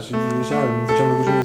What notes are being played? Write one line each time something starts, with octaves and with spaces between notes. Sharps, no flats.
A3
A3
A4
G3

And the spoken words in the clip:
și așa, nu făceam rugăciune de